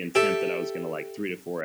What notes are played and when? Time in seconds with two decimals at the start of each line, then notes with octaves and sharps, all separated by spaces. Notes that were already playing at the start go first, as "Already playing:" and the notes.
0.15 G4 A4 E5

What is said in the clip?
intent that I was going to like 3 to 4